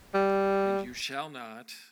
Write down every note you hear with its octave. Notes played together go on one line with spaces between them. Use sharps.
G3